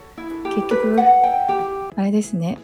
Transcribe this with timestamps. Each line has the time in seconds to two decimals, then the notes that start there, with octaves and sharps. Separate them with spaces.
0.17 E4
0.45 G4
0.71 B4
0.98 F#5
1.23 G5
1.49 G4